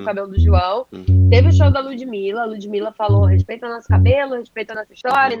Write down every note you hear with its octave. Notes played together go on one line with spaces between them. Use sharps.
E2
F#2
G#2
F#2
F#2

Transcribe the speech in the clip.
com o cabelo do João. Uhum. Teve o show da Ludmilla, a Ludmilla falou: respeita o nosso cabelo, respeita a nossa história, uhum.